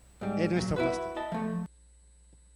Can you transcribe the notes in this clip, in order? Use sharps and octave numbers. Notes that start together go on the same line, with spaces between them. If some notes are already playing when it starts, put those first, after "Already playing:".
G#2 G3
A#2 F#3
E4 F#4 B4
D#5 E5 A5
F3 A3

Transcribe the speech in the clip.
es nuestro pastor.